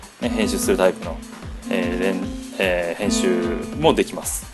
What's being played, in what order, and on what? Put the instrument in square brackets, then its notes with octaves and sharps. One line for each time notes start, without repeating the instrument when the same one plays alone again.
[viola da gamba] A3 B3
A#3 C4
A3 B3